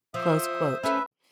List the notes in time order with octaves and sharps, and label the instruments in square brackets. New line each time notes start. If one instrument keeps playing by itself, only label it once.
[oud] F3 [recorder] C5 [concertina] E5 D#6
[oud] C#4 E4 A4 [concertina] B4 E5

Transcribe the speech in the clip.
Close quote.